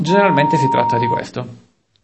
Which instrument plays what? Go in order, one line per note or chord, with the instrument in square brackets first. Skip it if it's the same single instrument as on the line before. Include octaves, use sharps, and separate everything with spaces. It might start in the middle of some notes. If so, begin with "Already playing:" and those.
[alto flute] A#5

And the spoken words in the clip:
Generalmente si tratta di questo.